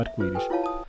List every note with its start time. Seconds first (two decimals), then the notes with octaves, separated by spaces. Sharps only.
0.06 E5
0.20 F4 B4 C5
0.35 G4 A4 B4 G5 G#5
0.50 E4 F4 C#5 F5 A5
0.64 A5 D#6